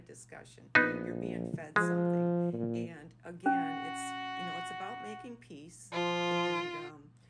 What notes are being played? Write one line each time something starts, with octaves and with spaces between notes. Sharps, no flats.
A#1 B3 D#4
F3 G#3
A#2
C#4 F#4
F3 F4